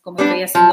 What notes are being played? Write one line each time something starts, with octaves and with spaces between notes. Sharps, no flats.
G3 B3 D4
F3